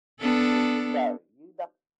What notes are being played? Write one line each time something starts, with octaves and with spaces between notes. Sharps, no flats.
B3 D4 A4